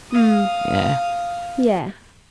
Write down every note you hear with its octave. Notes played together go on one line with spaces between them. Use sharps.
F5 D#6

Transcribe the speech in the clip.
Mm. Yeah. Yeah.